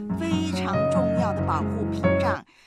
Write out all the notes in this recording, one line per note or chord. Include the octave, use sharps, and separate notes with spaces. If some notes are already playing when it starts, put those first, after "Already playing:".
Already playing: G#3
F#2
F#2
F#3
C#3 D#5
F#2
F#2
F#1
G#3
E3
F#2 C#5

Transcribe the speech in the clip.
非常重要的保护屏障，